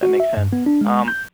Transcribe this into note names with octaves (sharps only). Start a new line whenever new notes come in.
F#4
E5
G2
B3
D4
G#3
G6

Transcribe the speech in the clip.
That makes sense. Um,